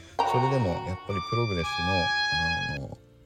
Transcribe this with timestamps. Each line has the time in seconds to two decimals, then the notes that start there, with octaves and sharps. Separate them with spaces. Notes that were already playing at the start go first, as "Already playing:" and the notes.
0.19 F#4 G5 A#5
1.09 D6
1.63 G#5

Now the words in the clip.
それでもやっぱりプログレスのあの